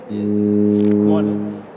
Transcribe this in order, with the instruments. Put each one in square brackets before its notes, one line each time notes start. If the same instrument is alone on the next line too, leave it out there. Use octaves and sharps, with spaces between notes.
[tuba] G#2